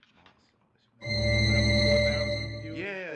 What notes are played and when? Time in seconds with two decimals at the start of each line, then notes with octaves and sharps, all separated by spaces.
1.03 C#2 A2 D5 B6 C7